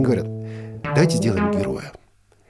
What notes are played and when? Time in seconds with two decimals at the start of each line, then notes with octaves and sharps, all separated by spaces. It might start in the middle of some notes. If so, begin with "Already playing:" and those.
Already playing: A2
0.84 D3
1.02 E3
1.20 G3
1.37 G#3
1.55 G3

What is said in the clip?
говорят, давайте сделаем героя.